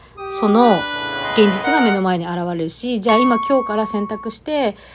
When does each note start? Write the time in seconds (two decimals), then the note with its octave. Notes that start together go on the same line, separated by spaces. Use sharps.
0.17 G4 D#6
0.62 D4 B4
0.93 E2 A2 C#3
1.24 D#5 C6
1.64 A#4 F#5
3.09 C#6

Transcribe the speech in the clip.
その現実が目の前に現れるしじゃあ今今日から選択して